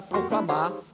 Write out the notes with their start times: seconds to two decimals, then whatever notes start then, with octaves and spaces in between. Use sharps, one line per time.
0.14 F2 A3 A#3 F#4 G4 C6
0.30 A3 A#3 D4 E4
0.49 D#4 G4 G#4 C5 C#5 F5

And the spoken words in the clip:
proclamar